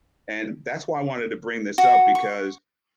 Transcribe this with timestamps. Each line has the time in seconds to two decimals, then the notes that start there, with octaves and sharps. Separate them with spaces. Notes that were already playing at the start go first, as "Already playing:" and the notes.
1.78 F#4
2.15 C#6